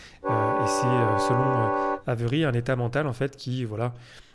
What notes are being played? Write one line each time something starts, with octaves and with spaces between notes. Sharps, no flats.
D4 G4 B4 C#5